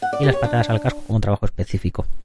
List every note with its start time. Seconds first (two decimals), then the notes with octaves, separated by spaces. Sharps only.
0.02 F#5
0.13 D5
0.23 G4
0.34 C#5
0.44 D4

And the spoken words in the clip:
y las patadas al casco como trabajo específico.